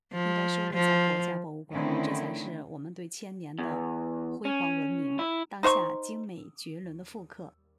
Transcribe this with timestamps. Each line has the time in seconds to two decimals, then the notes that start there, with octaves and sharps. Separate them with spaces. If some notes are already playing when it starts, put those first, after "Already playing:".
0.13 F3
0.74 F3
1.71 D3 D#3 A3 C4 C#4 E4
3.59 E2
4.45 C#4
5.19 E4
5.63 D#4 C5 F#5 C#6